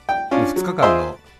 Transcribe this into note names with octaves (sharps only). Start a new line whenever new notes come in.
G5
C#4 D4 F4
F#3
F4 G#4 C5 D#5 E5 C6